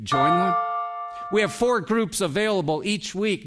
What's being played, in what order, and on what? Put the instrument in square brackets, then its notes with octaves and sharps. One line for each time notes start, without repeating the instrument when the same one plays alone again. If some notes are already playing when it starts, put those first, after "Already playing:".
[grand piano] A4 F5 [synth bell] D6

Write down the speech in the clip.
join one? We have four groups available each week.